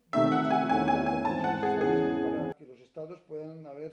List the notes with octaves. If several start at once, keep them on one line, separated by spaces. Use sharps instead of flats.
C3 D#3 A3 D#4 E5
F#5
G#5
E2 D#3 A3 C#4 E4 G#5
G#5
G#5
G#2 E3 C4 A5
F#5
G#4
E2 C#3 E3 G#3 C#4 G#4
E3 C4